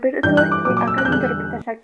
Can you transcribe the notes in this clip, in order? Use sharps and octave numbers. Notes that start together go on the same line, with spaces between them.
G2 E3 G3 G6
F#6
D6
A#2 F#3 D6
D6
E6
F#6
G6
E2 D3 G3 F#6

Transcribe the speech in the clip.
peor de todo es que acá lo interpreta Jack